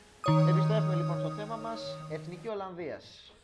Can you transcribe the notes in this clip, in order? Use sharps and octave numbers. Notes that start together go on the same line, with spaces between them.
D#3 C#5 D#6